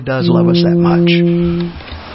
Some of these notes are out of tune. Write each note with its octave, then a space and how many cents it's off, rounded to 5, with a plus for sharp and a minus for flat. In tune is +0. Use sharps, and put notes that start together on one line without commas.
F3 -25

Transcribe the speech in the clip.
does love us that much.